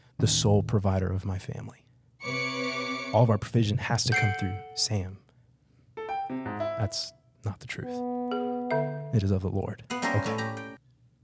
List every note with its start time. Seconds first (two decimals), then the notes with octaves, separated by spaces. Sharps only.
0.19 D1 A1 D#3 C#4
2.22 C3 B4 C#5 D6 C#7
4.12 A4 F#5 G6 C7 D7
5.97 A4
6.09 G5
6.30 C3
6.46 G#2
6.60 E4
7.83 B3
8.31 G#4
8.71 D3 E5
9.90 B3 F5
10.02 G3 A#3 C#4 E4 A#4 C5
10.26 A2 C#4
10.38 G4 A#5
10.57 G5